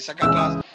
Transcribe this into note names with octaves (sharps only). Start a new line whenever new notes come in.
C#2 C#3 E3 E6
D#6